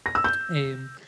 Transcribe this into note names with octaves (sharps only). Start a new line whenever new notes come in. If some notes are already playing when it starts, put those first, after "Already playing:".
A#6
E6
G6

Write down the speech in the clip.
Eh,